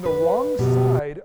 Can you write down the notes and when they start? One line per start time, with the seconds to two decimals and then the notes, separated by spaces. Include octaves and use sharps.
0.06 B4
0.59 B2 G3